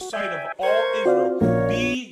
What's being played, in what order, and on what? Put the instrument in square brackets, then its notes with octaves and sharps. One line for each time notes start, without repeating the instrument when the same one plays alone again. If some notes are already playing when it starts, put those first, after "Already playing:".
[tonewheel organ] F#4
[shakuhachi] D5 [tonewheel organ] E5 G5 G#5
[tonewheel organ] A#4 C#6 G#6 [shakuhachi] C5
[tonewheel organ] C4 F4 [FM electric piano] F#4 D5 F5
[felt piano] A#1 [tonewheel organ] A#3 C#4 A#4 [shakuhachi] C#5